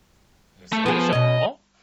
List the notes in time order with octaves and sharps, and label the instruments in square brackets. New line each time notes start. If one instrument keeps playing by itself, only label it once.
[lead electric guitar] A3
[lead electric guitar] F3 [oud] B3 G#4
[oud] B2 C#4 [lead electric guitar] D#5